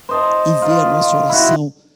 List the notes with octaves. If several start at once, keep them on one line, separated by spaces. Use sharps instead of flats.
C5 D#5 A5
D#3 F4
E4 F#4